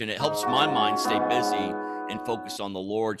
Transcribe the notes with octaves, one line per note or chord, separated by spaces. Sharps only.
G#2 D#4
F4 F#4
F#3
C#4
G#2 B3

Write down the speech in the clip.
And it helps my mind stay busy and focus on the lord.